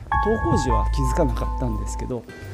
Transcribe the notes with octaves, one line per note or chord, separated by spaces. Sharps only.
G#5 A5 C#6 G#6
A1 A5 C6